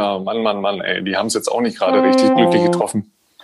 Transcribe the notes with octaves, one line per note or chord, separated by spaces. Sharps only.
C4
F3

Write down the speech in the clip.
Ah, Mann, Mann, Mann, ey, die haben es jetzt auch nicht gerade richtig glücklich getroffen.